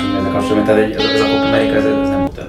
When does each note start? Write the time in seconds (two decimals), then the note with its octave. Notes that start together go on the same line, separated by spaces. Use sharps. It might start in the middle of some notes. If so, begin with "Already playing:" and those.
Already playing: C4
0.99 C#4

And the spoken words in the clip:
mondani ezzel kapcsolatban, tehát ez, ez a Copa America ez, ez nem mutat